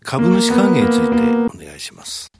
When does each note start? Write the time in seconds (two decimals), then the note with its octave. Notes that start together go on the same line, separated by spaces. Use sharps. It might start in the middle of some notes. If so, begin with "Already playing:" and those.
0.18 A#3
0.50 B3
0.81 A#3
1.12 A#3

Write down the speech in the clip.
株主還元についてお願いします。